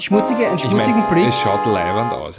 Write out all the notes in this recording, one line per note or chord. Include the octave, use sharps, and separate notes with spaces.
D2 C4 D#4
D4 F4
C3 D#4 G4
D#4 G4
G2 F4 G#4
D3
G2